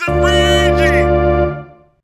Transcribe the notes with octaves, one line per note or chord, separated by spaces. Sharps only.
D2 F4 D5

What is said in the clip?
a free agent.